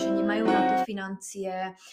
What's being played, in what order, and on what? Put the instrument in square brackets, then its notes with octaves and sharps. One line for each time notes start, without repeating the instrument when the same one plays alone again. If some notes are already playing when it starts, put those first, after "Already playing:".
Already playing: [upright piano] G3 C4 E4
F#3 C4 F#4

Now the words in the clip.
že nemajú na to financie